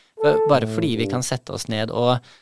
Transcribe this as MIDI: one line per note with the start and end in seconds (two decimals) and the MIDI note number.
0.19 0.49 69
0.53 0.85 45
0.93 1.13 43